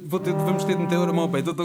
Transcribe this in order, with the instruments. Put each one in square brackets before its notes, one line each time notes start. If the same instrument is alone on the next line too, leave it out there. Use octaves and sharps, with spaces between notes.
[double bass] D#3 [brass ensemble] G3
[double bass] F3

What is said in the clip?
vou ter, vamos ter de meter a mão ao peito. Então